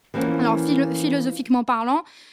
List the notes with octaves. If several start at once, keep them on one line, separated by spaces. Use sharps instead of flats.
E3 F3 A#3 B3 C#4